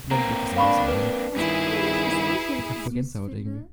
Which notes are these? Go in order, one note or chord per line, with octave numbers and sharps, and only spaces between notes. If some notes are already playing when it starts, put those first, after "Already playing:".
A#3 C4 A#5
D4 F5 B5 C#6
B4
G2 D#3 E4 G#4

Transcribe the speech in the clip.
blende ich euch das alles ein. Also ich, was ich hier Ich kann voll Gänsehaut irgendwie.